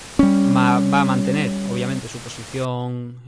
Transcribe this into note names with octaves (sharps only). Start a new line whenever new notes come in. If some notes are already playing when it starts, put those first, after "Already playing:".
G3 C#4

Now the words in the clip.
va a mantener obviamente su posición